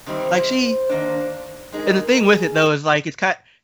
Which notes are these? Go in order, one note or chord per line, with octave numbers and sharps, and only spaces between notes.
C3 D#3 G3 C4 C5
D#3 A#3 D4
G#3 D#4 G#4 A#4
A#4
G#4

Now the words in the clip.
like she and the thing with it though is like it's kind